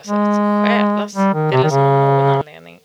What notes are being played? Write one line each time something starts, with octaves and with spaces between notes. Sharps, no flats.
G#3
G3
D#3
C3
D#3
C#3